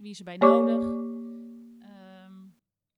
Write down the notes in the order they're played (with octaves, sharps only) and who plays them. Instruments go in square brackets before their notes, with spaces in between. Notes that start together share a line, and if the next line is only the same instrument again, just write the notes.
[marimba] A#3 G4 C#5 D5 C#6 D6